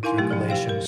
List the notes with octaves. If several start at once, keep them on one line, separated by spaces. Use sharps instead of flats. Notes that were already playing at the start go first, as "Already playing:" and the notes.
D#4 E4 A#4 F5 G#5 C6
B2 F#3 A3 G4
F3 G3 D4
G4 C5 F5 G5
A#4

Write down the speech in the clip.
through Galatians.